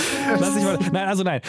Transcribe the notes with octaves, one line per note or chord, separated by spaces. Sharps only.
C#4